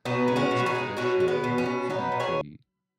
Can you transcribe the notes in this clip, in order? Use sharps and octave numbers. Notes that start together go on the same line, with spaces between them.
B2 B3 D#4
G#3
C#4 F#4
B2
F#4
D#4 G#4
G#3
B2 C#4 F#4
G#3
B3
B2
C#4
B2
F#3 B3 D#4
B2
G#4 C#5